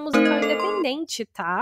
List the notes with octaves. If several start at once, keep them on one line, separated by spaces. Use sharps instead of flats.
A3 C4 D#4 A#4 C5
D#5
A4 F7
C6